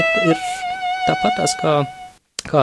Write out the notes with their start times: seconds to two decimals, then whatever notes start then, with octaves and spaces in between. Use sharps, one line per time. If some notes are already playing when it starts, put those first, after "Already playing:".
Already playing: E5
0.31 F#5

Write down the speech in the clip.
ir, ir tāpatās kā, kā